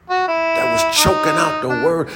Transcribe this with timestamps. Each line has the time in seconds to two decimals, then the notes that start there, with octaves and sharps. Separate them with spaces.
0.10 F#4
0.28 E4
0.98 D#4
1.69 D4